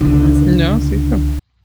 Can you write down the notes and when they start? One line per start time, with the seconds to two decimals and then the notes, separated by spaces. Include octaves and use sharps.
0.01 C#2 D3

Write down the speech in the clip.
Also ja, sicher